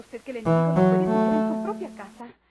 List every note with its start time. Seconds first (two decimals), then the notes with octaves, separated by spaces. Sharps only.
0.46 E3
0.76 F#3
1.08 A3